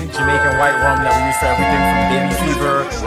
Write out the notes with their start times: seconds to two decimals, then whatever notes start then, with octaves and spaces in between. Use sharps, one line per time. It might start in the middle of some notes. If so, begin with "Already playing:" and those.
0.15 A4 G6
1.04 E5 F5 A5
1.58 F#2 C#5
2.39 F4 C6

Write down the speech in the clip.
Jamaican white rum that we use for everything from baby fever